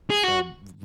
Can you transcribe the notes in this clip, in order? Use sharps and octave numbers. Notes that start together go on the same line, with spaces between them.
G#4
F#4